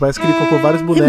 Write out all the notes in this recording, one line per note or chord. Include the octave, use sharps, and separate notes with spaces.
E4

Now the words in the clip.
Parece que ele colocou vários bonecos.